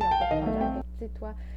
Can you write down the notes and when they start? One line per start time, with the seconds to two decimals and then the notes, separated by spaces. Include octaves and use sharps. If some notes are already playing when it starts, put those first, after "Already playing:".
0.01 A5
0.11 G5
0.21 F5
0.31 D#3 D#5
0.46 A3
0.60 C4 G5